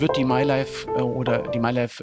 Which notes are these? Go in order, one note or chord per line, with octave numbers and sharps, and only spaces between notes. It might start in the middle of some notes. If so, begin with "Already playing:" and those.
Already playing: C2 C3 G3
C5
A4
A4
C5
D5